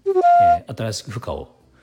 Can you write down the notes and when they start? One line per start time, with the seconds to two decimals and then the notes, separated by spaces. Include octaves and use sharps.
0.06 G4
0.14 F#4
0.22 F5